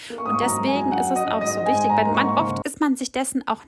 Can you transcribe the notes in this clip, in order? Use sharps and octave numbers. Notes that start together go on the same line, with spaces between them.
A#3
C#6
G#2 D#6
C#6
F#2 A#5
G#3
G#5
F#2
F#2 F#5
F#3
D#5
F#2
G#2 D#5
G#2
G#5
G#3
G#2 A#5
A#3
C#6
G#2
C#3